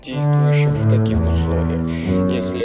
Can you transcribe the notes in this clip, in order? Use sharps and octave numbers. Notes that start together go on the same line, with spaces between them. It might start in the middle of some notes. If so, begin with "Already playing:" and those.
D3
A2
E2
F#2